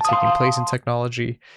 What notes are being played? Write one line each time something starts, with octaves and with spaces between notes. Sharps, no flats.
F5 A5 C6 D#6